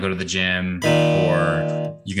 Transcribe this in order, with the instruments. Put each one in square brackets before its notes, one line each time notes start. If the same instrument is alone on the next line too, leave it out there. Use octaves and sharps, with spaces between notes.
[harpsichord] A#2 D#3 B5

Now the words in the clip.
go to the gym, or you're